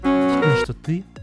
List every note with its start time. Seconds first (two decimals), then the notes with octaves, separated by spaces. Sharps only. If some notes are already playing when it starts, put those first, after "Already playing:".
0.04 F#3 C#4
0.30 B2
0.43 A#4